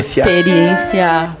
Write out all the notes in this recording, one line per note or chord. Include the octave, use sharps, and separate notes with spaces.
C#5
D4
F4
E5
E4